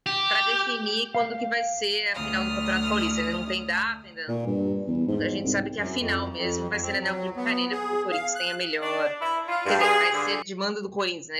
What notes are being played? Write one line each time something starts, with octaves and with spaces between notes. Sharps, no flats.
G4
F5
D2 D#6 F6
A#2
G2
E2
G#2
C2
F#2
F2
F2
F2
C4
F#3
B3
G#4
F5
F#6
D4
E4
F4
G2
G#4
D3